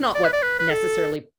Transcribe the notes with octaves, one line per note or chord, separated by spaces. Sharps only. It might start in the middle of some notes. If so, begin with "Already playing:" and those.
D5
B4
D5
B4
B4
A4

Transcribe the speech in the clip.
not what necessarily